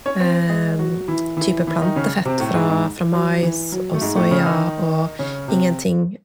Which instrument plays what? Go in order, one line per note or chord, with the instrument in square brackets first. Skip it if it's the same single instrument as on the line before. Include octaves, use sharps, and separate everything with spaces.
[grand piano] C#4 C#5
C4 C5
G#3 G#4
F#3 F#4
E3 E4
E3 E4
E3 E4
D#3 D#4
C#3 C#4
C3 C4
A2 A3
G#2 G#3
G#2 G#3
F#3
E3
F#3
A3
G#2 G#3
A2 A3
C#3 C#4
D#3 D#4
C#3 C#4
C3 C4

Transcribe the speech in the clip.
eh, type plantefett fra, fra mais og soya og ingenting